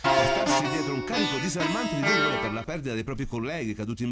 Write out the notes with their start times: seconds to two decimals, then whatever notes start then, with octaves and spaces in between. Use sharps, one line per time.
0.04 C3 E4 F4
0.46 C3 D4
0.64 F#4
1.12 B3 D4
1.60 D#4 E4
2.03 G3 A3